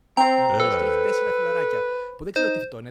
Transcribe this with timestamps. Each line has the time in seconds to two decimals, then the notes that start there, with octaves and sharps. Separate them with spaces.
0.17 C4 C5 G5 A#5
0.60 A4 B4
2.36 D#4 C5